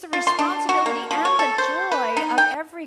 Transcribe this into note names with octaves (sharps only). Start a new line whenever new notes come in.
F4
C6
D4
F#4
A#3
F3
C#5
A4
C5
B4
D#4
G5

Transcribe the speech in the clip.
the responsibility and the joy of every